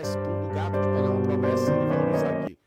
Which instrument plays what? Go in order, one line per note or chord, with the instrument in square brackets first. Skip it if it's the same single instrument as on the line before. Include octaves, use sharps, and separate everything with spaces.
[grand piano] G2 C5 D5
G2
G2
G3 C5 D5
B2
B2
A#3 C5 D5
D#3 C5 D5
F#2 B4 C#5
A#3 C#5 D#5